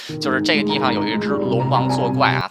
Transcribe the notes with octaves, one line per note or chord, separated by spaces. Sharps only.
D#3
G#2
D#4
G#3
D#3 A#5
G#2 A#5
D#4
G#3
G3
C3
C3 A#5
C4 A#5
G3 G#5
C3
C3